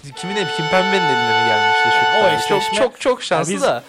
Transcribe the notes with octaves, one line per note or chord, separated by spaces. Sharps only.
A4 F#5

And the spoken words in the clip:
kimin ev- Kim Pembe'nin eline mi gelmişti şutlar? o eşleşme- çok çok çok şanslı biz, da.